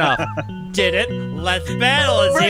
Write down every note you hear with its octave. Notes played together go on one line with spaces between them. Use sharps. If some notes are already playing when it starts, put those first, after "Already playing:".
Already playing: A5
G#2
F#3
E2 B4
B2 F#3
E2
B2 F#3
F#2 C#5
D5
C#5
E3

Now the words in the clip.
off. Did it? Let's battle and see Right,